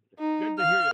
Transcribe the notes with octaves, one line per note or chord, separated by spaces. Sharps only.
D#4
F5 F6